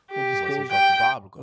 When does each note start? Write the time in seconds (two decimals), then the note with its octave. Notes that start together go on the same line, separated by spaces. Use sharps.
0.10 G4
0.71 G5